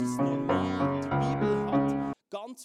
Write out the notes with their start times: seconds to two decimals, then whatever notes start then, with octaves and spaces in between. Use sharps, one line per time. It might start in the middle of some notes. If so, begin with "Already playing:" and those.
Already playing: B2
0.19 C#3
0.49 F#2
0.80 C#3
1.11 C#2
1.41 G#3
1.72 C#3